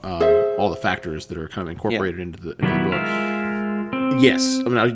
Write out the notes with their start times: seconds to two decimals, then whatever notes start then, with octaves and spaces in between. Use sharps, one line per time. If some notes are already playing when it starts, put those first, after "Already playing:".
0.20 G#4 C5 E5
2.63 D#3 F#3 G3 B3 E4
2.92 G#3 F4 A#4 E5 F5
3.93 C4